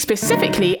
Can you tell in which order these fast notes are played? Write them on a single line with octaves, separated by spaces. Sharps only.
A3 D3 F#3 D#4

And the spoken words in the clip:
specifically,